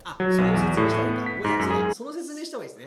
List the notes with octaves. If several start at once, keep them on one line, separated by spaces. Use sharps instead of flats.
F#3
B1
E2
A2
B3
B6
G#2
F#2
G#4